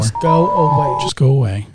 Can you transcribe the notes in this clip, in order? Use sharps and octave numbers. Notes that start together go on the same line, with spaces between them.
A#5
D5 B5
D5 B5
D5 A5
D5 G#5
F#4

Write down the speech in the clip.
Just go away. Just go away.